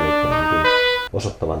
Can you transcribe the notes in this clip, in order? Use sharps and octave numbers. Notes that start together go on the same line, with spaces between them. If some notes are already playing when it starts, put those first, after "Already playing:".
Already playing: D4
D#4
B4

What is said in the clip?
niiden niin kuin osoittavan